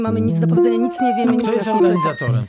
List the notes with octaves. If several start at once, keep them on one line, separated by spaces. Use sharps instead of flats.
G#2
E3
F4
F4
F#5
B3
A4
A5
F4
C6
A#6
B2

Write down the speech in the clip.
mamy nic do powiedzenia, nic nie wiemy. A kto jest organizatorem